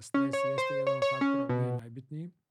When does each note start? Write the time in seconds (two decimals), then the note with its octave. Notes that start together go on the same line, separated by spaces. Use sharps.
0.14 C#4
0.33 C#5
0.58 C5
0.87 C#5
1.02 C#5
1.21 C#4
1.49 B2